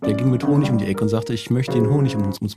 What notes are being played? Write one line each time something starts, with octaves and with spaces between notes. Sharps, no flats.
F#2 D5
G1 C#3
G3
A#4
F#1 C#3 F#4 G#4